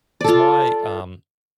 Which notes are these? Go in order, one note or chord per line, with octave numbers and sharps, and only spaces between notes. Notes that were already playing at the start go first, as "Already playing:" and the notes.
F4 A4 D5